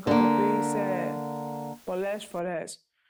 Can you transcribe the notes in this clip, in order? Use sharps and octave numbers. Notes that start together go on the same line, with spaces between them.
D3 A#3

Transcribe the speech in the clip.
κακοποίησε πολλές φορές.